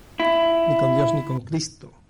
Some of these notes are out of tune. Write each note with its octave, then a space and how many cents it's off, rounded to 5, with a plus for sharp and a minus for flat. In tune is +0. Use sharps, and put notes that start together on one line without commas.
E4 +15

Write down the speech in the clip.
ni con Dios ni con Cristo,